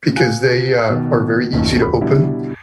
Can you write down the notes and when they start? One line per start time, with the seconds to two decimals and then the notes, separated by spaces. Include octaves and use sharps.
0.16 F5 G#5 F#6
0.90 B2 D#3
1.53 D#1 B1 F#2 D#3
1.81 D#1 B5
2.01 B2 D3 G3 E4